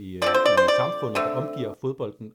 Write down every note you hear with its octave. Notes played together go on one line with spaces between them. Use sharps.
D3 F3 C4 D5
C5
D5
C5
D5
D3 A3 C4